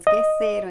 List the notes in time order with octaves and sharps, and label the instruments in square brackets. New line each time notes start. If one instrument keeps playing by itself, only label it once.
[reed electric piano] D#5